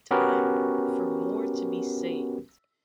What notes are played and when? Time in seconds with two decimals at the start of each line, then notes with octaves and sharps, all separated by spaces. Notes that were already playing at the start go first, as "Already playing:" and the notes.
0.11 B3 C#4 F#4 G4 A#4 B4